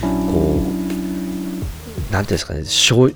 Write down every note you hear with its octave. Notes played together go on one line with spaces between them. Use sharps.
F#3 C#4 D4 E4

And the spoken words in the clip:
こう、なんていうんですかね、